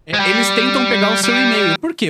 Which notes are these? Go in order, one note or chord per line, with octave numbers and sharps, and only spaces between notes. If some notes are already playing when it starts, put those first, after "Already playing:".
G#3
G3
G3